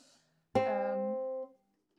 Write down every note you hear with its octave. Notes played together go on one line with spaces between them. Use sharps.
C4